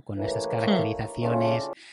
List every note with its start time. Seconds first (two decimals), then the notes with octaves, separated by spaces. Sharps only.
0.17 A1 E3 A3 A#3 C#4
1.21 A2 C#3 C#4 D4 F4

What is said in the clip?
Con esas caracterizaciones,